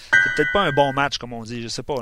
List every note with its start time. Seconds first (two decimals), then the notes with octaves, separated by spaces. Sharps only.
0.13 F#6 G6 A#6 B6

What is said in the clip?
C'est peut-être pas un bon match, comme on dit, je sais pas.